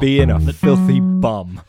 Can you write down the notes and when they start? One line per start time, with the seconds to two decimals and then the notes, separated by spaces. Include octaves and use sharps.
0.18 D#2
0.63 F#3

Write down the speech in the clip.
Being a filthy bum.